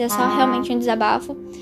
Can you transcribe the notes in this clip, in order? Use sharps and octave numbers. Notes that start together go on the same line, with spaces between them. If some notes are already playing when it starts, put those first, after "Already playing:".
G#3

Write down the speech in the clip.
É só realmente um desabafo